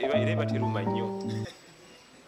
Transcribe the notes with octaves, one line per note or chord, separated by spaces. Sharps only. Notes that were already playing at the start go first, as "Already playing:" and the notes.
E5
A2 D#5
E5
A2
A5
G3 A#5
A2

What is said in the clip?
ebateruma nnyo.